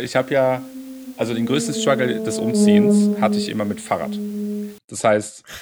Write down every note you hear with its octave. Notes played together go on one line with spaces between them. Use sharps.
C4
C4
C4
B3
A#3
A3
G#3
G#3
G#3
A3
G#3
G#3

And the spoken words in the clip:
Ich habe ja, also den größten Struggle des Umziehens hatte ich immer mit Fahrrad. Das heißt,